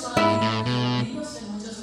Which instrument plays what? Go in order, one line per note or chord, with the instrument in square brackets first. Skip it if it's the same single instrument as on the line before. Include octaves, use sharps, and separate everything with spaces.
[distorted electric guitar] G#2 [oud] E4
[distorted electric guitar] A2
B2